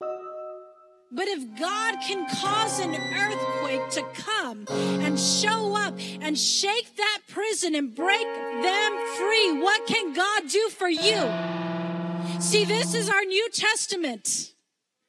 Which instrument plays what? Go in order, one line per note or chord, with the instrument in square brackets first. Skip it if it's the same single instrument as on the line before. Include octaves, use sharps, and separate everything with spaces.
[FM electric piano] F#4 D#5 E6
[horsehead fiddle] C4 G5
[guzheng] C3 E3 C#4
[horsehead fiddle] B3 F#4 [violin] B6
[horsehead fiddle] A#4 D#5 [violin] C5
[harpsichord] F#2 A#2 C#3 C5
[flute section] C#4 A#4
[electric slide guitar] F3 E4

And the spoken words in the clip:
But if God can cause an earthquake to come and show up and shake that prison and break them free, what can God do for you? See, this is our New Testament.